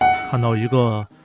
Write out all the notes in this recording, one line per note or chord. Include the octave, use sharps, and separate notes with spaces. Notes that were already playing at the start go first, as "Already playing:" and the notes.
F#5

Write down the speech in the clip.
看到一个